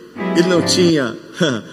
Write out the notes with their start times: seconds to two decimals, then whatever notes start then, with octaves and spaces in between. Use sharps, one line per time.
0.16 F#3 G#3 B3 E4 G4 G#4
0.54 G#2 C3 F3 C4 D4